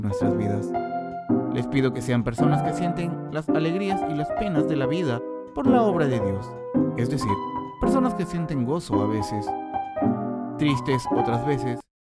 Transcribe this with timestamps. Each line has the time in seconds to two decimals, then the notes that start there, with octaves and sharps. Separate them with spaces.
0.10 B4
0.20 C3 F3 B3 F4 C5
0.74 F5
1.29 B2 G3 C4 D#4
2.38 D3 F3 B3 F4 F5
2.51 G5
2.65 F5
3.48 G3 D4 F4
3.90 G5
4.02 F5
4.30 D#5
4.37 F5
4.44 D#5
4.56 G3 C4 D#4 C5
4.83 B4
5.65 B2 G#3 B3 F4 B4
5.92 C5
6.12 C5
6.20 B4
6.74 C3 D#3 B3 C5
7.21 C6
7.29 B5
7.56 B5
7.83 F3 G#3 C4 F4 C6
8.92 G3 C4 D#4 B5
9.19 G#5
9.47 G5
9.74 G5
9.96 D#5
10.01 B2 G#3 D4 F5
10.68 C6
10.74 B5
10.92 B5
11.05 G#5
11.10 G3 D4 F4
11.17 G5
11.31 G#5